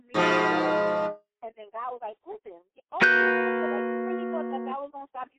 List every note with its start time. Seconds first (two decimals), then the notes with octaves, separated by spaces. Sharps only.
0.14 G#2 B2 F3
3.01 A#3 F#4 B4 F#6 G6